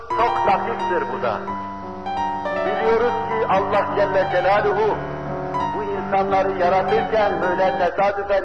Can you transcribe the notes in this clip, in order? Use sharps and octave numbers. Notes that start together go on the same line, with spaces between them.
A#2 B5
A#5
G5
A#5
G3
A#2 A#5
G3
G2 B5
F#3
G5
G2 A#5
D5
F#3
E5
F#5
G5
G2 A#5
G5
A#5
D3 F#3
B5
G2 A#5
B5
D3 F#3
A#5
D2 G5
F#5
G5
C#3 F#3
D2
C#3 F#3
B5
G2 A#5
D3 G3
G2
D3 G3
G5
F#2 F#5
G5
E3 G3
A#5
G5